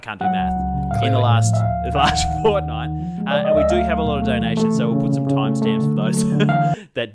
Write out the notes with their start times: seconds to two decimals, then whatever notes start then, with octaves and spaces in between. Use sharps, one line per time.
0.21 F#3 F#5
0.39 C#2
0.56 C#2
0.74 C#3
0.91 A2 F5
1.08 A2
1.26 A2
1.43 F3
1.53 E5
1.60 D2 F5
1.78 D2
1.96 D#3 F#5
2.13 D2
2.31 D#3
2.48 D#2
2.65 D#3
2.83 D#3
3.00 F3
3.18 G#3
3.31 C#3 D5
3.45 D#5
3.53 D2 E5
3.70 A3 F5
3.88 F#3
4.05 B2
4.22 A3
4.40 E3
4.57 A3
4.75 C#3
4.92 C#3
5.10 C#3
5.27 C#3
5.44 A3
5.62 A3
5.80 D3
5.97 F#3
6.14 A3
6.32 D3
6.49 E3 F5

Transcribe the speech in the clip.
can't do math in the last last fortnight, uh, and we do have a lot of donations. So we'll put some timestamps for those that